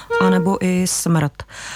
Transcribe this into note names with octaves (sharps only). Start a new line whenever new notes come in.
A#4